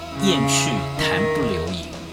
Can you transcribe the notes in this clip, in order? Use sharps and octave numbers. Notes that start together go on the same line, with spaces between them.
C#3
D#3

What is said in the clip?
雁去潭不留影”，